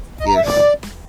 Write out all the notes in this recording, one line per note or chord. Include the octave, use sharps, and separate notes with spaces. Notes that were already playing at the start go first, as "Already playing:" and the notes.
D#5
A#5
E5
D5